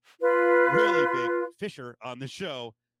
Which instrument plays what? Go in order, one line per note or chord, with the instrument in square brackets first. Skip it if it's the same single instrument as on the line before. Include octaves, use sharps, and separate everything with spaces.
[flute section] F4 B4